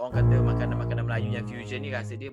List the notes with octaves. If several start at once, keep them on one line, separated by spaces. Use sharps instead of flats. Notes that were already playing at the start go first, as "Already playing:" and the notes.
A#1
G#2